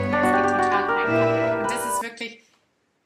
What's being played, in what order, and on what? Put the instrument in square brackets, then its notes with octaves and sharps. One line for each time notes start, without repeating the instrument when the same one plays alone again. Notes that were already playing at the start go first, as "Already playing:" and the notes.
Already playing: [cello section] G2 B3 C#5
[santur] D4
F#4
G4
G4
F#4
G4
A#4
[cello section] A#2 A#3 E4 B4 E5
[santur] B4